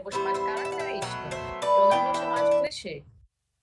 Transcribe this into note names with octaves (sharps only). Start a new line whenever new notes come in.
E3 G3 B3 C5 E5
C5 E5
F#5 A5
E5
F#5
E5 G5
B2 F#3 A3 F#5
C5 E5
B4 D5
E3 B3 D4 G5
E5 G5
D5 F#5
E5